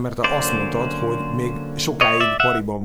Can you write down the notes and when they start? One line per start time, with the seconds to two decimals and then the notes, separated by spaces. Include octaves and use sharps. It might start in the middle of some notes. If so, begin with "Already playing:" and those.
0.24 D3 F#3 A#3 C#4 C5 D5
2.01 C#5 D#5
2.20 D5 E5
2.40 E5 F#5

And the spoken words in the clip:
mert azt mondtad, hogy még sokáig pariban